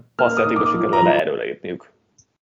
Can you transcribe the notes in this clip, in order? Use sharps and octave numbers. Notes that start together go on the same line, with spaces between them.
A#3 F6
D#6
D#4
D6
F3
A#5
F3